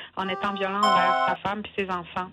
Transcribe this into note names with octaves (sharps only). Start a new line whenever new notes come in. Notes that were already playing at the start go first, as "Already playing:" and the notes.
G4
C4 E5 F#5 C6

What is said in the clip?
en étant violent envers sa femme puis ses enfants.